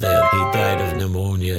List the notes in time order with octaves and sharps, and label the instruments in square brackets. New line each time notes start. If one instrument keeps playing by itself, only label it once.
[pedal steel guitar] C#5 E6 [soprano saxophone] E5
[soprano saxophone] C6
G4
[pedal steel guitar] A#4 C5
F#4 C#5 F#5